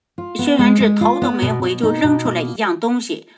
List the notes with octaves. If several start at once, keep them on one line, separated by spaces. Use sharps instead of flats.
F4
B3
G#3
G#3
F4
B3
B2
B2
D#4
B2
A#3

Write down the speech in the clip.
轩辕志头都没回，就扔出来一样东西。